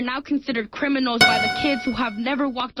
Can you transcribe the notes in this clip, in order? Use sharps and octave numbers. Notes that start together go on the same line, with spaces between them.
F#5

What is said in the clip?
now considered criminals by the kids who have never walked